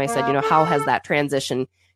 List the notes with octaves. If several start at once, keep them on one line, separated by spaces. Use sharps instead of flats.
A#3
A4